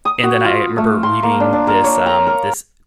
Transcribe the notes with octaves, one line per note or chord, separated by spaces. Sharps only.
D#6
F#4
F4
A3
C6
A#3
D4
D4
A#4
C#5
A#5
A#4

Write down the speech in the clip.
and then I remember reading this um this